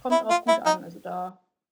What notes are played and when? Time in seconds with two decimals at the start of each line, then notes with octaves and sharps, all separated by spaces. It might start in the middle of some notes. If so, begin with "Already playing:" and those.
0.12 E4
0.30 F4
0.48 E4
0.66 D#4